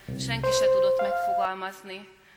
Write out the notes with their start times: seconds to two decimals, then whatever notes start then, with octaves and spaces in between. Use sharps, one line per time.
0.08 C2
0.44 C5
0.99 F5